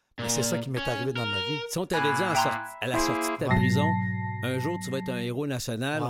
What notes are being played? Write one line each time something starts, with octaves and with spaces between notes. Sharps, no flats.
A#2
C#4
A#4
A2 A#3 G#5 B5 F#6
E5 G5 A#5 C6
A#3 E4 G#4 C5 E5 G#5
G#2 B2 F#3 A5 A#6 C7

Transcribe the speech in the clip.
Mais c'est ça qui m'est arrivé dans ma vie. Si on t'avait dit en sorti- à la sortie de ta Ouais. prison, un jour, tu vas être un héros national, Ouais.